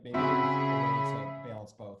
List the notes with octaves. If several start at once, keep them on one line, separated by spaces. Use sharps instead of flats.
C#3 C4 F#4 G#4 E5 F#5 B5